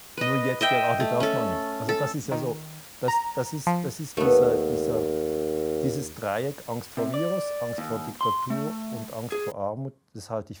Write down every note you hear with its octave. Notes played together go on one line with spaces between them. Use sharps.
B4 D#5
D#5 E5 G5
A3
C#4 A4
A4
D#3
A#5
F3
D#2 A3 B3
C3
D5
D#2
C6
A3
G#4